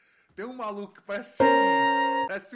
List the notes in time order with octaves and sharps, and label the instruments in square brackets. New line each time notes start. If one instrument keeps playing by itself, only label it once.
[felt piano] C#4 A#4 C5 [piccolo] A#5